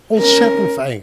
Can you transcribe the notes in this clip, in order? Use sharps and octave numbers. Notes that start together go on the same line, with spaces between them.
C#4 A#4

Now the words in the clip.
ontzettend fijn